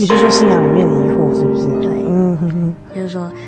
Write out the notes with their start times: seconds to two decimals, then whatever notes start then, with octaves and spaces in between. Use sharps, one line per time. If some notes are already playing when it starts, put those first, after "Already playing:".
0.10 C3 G3 A3 A#4 C6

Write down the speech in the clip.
你是说信仰里面的疑惑是不是？对，嗯哼哼，就是说